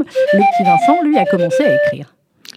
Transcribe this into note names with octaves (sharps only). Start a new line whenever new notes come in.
C5
D5
G5
F5
G5
F5
G5
D5
C5
C5
D5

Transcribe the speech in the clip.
le petit Vincent, lui, a commencé à écrire?